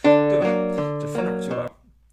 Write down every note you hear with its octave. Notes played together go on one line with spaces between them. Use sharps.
D3 D4
F#3 A#3
D3
F#3 A#3
B2